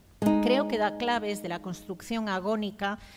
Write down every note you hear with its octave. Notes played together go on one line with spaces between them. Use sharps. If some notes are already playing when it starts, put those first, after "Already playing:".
G#3 D#4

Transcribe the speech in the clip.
Creo que da claves de la construcción agónica